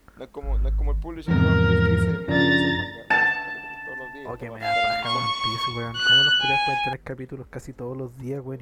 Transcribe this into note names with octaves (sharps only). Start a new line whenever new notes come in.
G#1
E2 G#2 C3 F3 A#4
F#2 C#3 F3 D4 A#5 A6
A5
F5
C#6
F#6
G#5